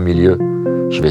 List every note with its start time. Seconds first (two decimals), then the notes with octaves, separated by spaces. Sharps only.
0.14 C3 F4
0.40 F3 F4
0.66 C4 C5